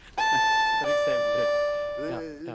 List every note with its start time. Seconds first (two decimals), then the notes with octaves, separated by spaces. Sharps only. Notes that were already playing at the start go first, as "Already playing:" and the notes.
0.18 A5
0.87 D5